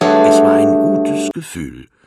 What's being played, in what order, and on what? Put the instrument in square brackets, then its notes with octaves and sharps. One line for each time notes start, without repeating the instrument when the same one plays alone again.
[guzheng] G2 F#3 A3 G#4 A4